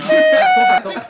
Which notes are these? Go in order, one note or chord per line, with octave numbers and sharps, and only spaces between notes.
D#5
G5
F#5